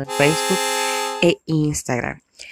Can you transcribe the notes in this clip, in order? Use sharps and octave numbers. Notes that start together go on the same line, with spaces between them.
C4 G#4 A5